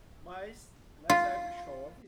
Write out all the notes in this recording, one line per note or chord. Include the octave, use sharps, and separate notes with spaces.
F4